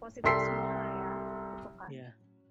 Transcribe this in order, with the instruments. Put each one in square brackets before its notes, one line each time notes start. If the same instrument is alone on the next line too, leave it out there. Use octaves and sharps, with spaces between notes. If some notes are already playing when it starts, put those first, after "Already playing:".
[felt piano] C2 G3 A4 C6 B6 C7